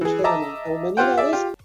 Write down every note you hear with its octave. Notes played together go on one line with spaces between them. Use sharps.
E3 G#4
D#5 E5 A5 A#5 D6
F4 G4 C5 F#5 G5
G#4 D5 E5
F4 G4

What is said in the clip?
usted a, a Humanidades